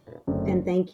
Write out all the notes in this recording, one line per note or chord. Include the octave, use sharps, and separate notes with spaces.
F#1 F#2 D3 A3 C4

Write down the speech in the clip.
and thank